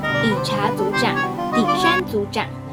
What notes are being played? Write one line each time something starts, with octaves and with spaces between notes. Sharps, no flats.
A#4 D#5
D5
B4
C5
C5
B4
A4
G4 C5
G4
C#5
F#4
F4
F#4 D#5
F4 D5
F#4
C#5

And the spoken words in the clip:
理查族长、底山族长，